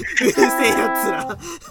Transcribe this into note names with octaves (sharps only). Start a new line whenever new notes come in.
C4 E4